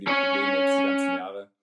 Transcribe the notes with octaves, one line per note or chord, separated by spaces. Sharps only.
C#4 C#5